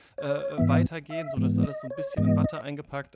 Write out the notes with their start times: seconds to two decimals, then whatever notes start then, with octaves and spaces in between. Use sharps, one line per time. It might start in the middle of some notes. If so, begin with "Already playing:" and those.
0.18 C#5
0.58 G#2 E3 B3 E5
1.10 E5
1.37 G#2 E3 G#3 B3
1.63 D#5
1.90 C#5
2.17 G#2 E3 G#3 B3 D#5
2.44 D#5